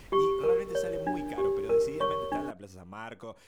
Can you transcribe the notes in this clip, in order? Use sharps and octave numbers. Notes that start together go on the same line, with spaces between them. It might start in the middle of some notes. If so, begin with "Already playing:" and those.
G4 C#6
A#4
C#5
D4
G4
A#4
C#5 C#6
D4